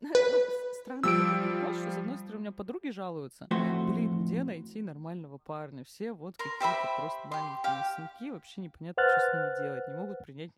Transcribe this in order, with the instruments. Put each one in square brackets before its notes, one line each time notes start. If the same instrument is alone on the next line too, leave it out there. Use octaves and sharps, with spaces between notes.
[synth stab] B4
[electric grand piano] F3 G3 [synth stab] E6 D7
[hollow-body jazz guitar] F2 A2 A3 F#4 C5
[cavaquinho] A#4 C6
G4 C5 E5 B5
G4 C6
G4 F5 G5
[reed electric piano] B4 C5 F#5 F6 F#6 A6